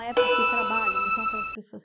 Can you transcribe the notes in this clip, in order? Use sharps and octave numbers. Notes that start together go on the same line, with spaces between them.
B4 E6